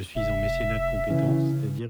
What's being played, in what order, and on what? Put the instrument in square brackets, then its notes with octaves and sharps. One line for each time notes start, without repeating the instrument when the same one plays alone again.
[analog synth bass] F1 [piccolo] E5
[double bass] C#3 [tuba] E3 [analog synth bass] C#4